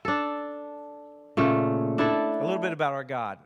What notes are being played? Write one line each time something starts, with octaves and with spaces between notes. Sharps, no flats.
D4 A4
A#2 C#3 A3
D4 E4 A4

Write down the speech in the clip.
A little bit about our God.